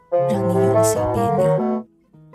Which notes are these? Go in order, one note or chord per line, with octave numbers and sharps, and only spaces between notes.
F3
C#3
A2 C3
C3
A3
G#2 B2
A2 A#3
D3
F#3
D#3
B2 A3